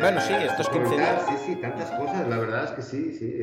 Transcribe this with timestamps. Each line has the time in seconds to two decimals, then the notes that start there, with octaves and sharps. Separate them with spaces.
0.01 F5 F6
0.17 G5 G6
0.33 G#5 G#6
0.48 G5 G6
0.65 C#5 C#6
0.85 C5 C6
1.02 G#5
1.07 A#4 A#5
1.27 G#4 G#5
1.91 F5
2.07 G5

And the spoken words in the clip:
Bueno, sí, estos 15 días. Sí, sí, tantas cosas, la verdad es que sí, sí.